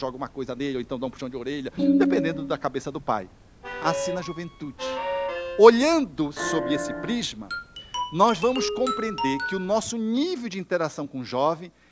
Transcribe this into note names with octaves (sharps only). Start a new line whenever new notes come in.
F#3 C#4 D4
B3 G4
C#5 G#5 B5
C#6
C4 C5 A5
C#5 A#5 D6
F4 C5
D3 E3 F3 F4
F6
F#7
B5
G7
E7
G#4
E6
A#5
F#6